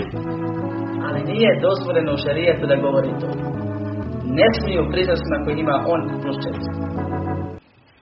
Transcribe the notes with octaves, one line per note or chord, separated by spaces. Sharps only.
A2 E3 B3 E4
A2 F#3 C#4 E4
C#3 G#3 B3
B2 F#3 C#4
E2 B2 G#3 D4
C#3 E3 A3 E4
C#3 E3 B3 D4
G#2 G#3 D4
E2 B2 A3
D2 D3 F#3 A3
D2 D3 A3 C#4
A2 G#3 B3 E4
C#3 G#3 C#4 E4
F#2 E3 A3 C#4
F#2 D3 F#3 B3 E4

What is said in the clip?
Ali nije dozvoljeno u šarijetu da govori to ne smiju prizracima koji ima on plus četiri.